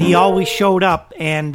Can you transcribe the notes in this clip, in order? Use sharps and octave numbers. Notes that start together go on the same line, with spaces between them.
F3 G3 C#4 D#4 F4
A4 A#4 F5